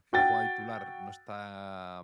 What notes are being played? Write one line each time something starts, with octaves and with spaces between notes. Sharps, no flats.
F#4 G5 A6